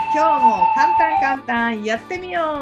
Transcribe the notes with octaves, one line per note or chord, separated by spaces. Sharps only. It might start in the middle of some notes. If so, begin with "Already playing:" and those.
Already playing: A5
G5